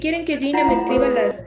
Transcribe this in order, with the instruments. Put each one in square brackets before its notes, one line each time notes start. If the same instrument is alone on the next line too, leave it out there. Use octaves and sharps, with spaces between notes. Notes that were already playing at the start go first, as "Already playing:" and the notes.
[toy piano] E4 F#5 A#5 [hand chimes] F4
[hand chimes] A3 [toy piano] F5
[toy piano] G#4 C5 [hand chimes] B4 D#6